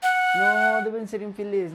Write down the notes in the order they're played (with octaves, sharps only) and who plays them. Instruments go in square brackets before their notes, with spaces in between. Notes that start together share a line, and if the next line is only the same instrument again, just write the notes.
[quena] F#5